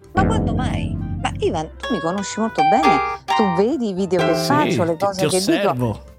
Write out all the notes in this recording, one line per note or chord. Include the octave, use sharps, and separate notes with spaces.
F#1 E2 G#2
C#5
B4
G5
G4 G#4 A#4 D6
G4 A#5 C6
E3 D#4 G4 C5 E5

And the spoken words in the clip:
Ma quando mai? Ma Ivan, tu mi conosci molto bene, tu vedi i video che Sì, faccio, le ti- cose ti che dico.